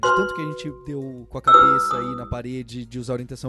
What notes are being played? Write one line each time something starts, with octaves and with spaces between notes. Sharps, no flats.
F#4 B4 C6
E6
E4 G4 B4 D#6
D#6